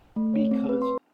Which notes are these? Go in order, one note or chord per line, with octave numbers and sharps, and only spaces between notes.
A3
C#5
C4
B4
C6